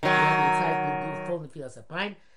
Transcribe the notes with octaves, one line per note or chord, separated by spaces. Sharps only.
D#3 F#3